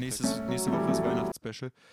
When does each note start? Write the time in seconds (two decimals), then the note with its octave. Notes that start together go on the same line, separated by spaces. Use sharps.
0.24 A3 C#4
0.48 F#3
0.68 A3
0.72 E3 G3
0.89 F#3 A3
1.05 G3 B3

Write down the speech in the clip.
Nächstes, nächste Woche ist Weihnachtsspecial.